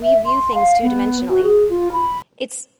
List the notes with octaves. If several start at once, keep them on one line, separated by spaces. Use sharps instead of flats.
E5
C6
F5
B3
F#4
G#4
F4
B5